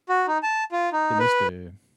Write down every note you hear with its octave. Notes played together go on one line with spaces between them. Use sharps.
F#4
D#4
A5
F4
D#4
B4